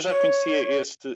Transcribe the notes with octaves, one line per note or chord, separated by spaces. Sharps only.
C#5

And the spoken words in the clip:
já conhecia este,